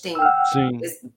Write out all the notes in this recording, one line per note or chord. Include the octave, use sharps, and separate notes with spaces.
F#5 G5 E6 F6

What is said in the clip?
tem ex